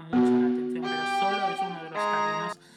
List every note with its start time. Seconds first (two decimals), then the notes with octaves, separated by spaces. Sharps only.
0.13 B3 F#4
0.83 G4 G5
1.95 G#3 A#5